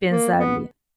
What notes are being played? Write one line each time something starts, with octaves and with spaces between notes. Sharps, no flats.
A#3
B3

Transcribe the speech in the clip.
benzerliği,